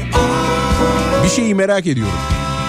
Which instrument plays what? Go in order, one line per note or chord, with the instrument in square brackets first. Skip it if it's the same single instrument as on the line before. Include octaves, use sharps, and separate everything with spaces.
[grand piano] C#3 E3 B3 [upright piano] B4
[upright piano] B4
[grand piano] G#2 E3 B3 D4 [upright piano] B4
[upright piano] C#5